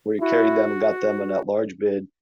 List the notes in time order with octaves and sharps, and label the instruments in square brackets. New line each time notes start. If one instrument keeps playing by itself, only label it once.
[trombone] E4 [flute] F#4